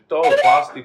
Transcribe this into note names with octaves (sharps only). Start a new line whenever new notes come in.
F#5
C#5
D5
F#5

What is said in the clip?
to, plasty,